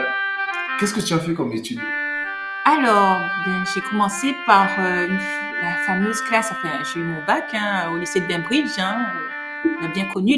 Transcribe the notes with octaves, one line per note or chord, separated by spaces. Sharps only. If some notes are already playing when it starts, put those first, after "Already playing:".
Already playing: G4
G4
G4
F4
C4
D4
G4
G4
G4
C4
F4
D4
D4
D4
C4
D4
C4
D4
F4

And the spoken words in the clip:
Qu'est-ce que tu as fait comme étude? Alors, ben, j'ai commencé par une la fameuse classe, enfin, j'ai eu mon bac hein, au lycée de Bainbridge, hein, le bien connu,